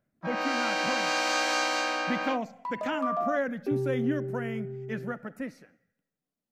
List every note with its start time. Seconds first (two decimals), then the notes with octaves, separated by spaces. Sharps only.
0.24 B3 D#4 E4 C#5 G5
2.65 B5
2.81 D#5
3.02 D6
3.17 F5
3.67 C3 G4